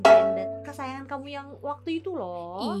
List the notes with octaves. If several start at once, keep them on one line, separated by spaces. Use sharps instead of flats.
A3 C#4 E5